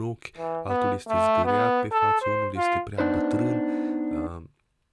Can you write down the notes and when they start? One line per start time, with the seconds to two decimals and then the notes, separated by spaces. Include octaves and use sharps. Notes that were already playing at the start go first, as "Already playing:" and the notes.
0.38 E3
0.68 B3
1.08 A3
1.45 B3
1.92 A4
2.21 C5
2.56 F4
2.98 B3 D4 D#4 B4 C5